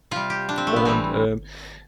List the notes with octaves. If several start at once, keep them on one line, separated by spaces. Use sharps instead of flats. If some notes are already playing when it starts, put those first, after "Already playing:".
C3 G3 F4
G4
D4
C4
A3
B3
A2 E3 G3 C4